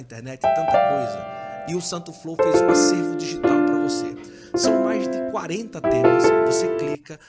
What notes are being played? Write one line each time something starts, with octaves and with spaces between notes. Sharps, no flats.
E5 G5
G5
D5 F5
A4 C5
F4 A4
D4 F4
D4 F4
F4
C4 E4
E4 G4
F4 A4
F4 A4